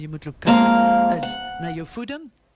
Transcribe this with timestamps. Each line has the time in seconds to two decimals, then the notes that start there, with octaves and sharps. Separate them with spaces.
0.47 F2 G#3 A#3 F5
1.23 F#5